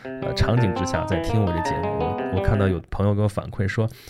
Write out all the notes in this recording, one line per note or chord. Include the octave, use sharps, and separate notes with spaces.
C3
G3
C3
A#2 A5
C4
D#4
E3
A#3
D#4
A5
C#3 A#5
G#3
B3
C3
G3
C3